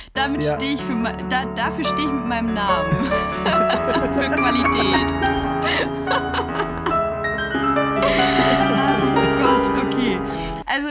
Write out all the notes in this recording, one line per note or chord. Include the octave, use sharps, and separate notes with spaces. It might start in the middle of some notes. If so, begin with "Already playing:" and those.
D2
D2
D2
F#3
D2
F#3
D2
D2
F#3 D5 D6
D2
D2
F#3
D2 C#5 C#6
F#3
D2 D5 D6
F#3
F#3 E5 E6
E2
C#3
C#3
C#3 D6 D7
E2
C#6 C#7
C#3
A#5 A#6
E2
C#3 G5 G6
E2
E2
C#3
E2 F#5 F#6
E2
E2
E2
C#2 E5 E6
C#2
A#6
C#2 G6
C#3 F#6
E6
C#2 D5 D6
G3 E5
C#3 F#5
C#3 E5
G3 G4 G5
C#2
G4 G5
C#3
A#4 A#5
C#2
C#3 B4 B5
G3
C#2
C#3
E3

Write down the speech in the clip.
Damit ja. stehe ich für da, dafür stehe ich mit meinem Namen. für Qualität. Ah Gott, okay. Also